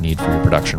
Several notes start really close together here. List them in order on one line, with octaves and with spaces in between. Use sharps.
C#4 D#3 A#2